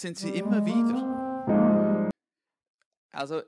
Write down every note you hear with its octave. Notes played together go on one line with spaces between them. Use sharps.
G3
G#3
A#3
C4
G#2 F3 G#3 A#3 D#4
G3